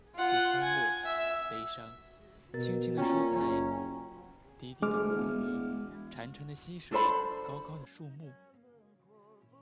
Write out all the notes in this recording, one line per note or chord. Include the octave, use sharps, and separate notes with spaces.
F4 F#5
G#5
E5
B2 A#4 A6
A#2 C#4 G5 A#5
F#1 C#4
D2 G#3 D6 F6
E1
D4 A4 C5 B5